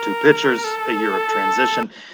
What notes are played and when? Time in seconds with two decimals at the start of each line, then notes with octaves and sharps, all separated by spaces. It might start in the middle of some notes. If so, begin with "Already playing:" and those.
Already playing: A#4
0.64 A4